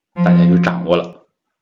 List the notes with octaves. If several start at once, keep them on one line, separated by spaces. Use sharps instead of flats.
F3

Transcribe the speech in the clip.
大家就掌握了。